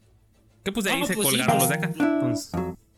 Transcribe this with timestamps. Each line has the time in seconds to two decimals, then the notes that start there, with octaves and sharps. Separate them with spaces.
1.48 D#3 F3 A#4 F5 G5
2.00 D4 E4
2.54 F2 F#3